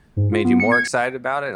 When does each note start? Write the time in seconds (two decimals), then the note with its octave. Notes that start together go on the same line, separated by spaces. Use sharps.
0.16 G#2
0.32 F4
0.45 B3
0.60 C#7
0.72 G#6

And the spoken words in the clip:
made you more excited about it?